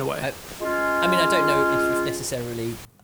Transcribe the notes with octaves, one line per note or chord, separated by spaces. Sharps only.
G#3 C#4 F4